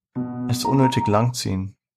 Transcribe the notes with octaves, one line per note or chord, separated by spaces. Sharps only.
B2
A#5